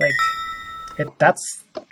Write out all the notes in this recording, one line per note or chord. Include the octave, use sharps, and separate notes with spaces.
B6
A#6
E6